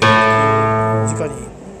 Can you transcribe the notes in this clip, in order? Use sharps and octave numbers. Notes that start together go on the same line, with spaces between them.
A2